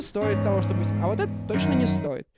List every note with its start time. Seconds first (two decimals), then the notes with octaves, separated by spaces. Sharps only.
0.21 E2 G#2 G#3 C#4
1.54 F#2 D#3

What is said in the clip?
стоит того, чтобы быть, а вот это точно не стоит.